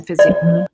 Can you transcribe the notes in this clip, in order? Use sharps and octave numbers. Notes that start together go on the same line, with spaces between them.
D5